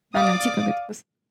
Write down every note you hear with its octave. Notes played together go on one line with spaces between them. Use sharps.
D5 F5 D6 D#6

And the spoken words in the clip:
Ah, no, chico, ¿qué te pasa?